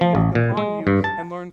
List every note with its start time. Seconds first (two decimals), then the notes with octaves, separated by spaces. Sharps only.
0.01 F3
0.15 A1
0.35 A#2
0.57 G#3
0.87 G2
1.04 A5